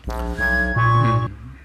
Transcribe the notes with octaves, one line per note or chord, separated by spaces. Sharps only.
A#1
B1 G#6
A#2 C#6